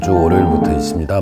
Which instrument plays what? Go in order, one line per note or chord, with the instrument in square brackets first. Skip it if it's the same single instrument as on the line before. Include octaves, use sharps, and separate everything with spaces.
[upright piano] E3 F5
A5
E2 G5
E2 G5
A3 G5
D3 F5